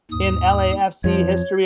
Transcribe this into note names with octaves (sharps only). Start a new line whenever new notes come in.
D#2 G#2 D#6
F2 F3 C#5